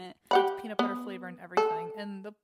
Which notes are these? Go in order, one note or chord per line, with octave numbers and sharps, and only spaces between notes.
G4 F#5 B5
B3
A4